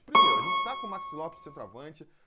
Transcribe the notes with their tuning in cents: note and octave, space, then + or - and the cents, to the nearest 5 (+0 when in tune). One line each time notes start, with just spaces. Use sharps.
C#6 -15